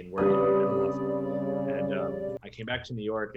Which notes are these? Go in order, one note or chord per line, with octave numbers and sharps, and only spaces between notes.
G2 C#3 G3 C4 D5 B5 D#6